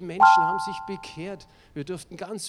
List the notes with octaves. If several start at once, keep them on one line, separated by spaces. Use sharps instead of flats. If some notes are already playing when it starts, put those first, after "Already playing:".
G5 A5 C6 F6